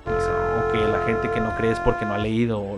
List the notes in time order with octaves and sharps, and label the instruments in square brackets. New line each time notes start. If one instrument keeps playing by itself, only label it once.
[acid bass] F1 [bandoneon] F4 [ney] A4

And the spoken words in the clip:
o sea, o que la gente que no cree es porque no ha leído o